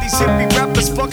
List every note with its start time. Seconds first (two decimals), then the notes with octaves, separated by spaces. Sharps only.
0.13 C4
0.20 C#3
0.27 G#3